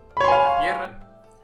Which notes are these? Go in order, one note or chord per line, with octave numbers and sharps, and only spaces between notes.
C#5 F5 G#5 B5 C6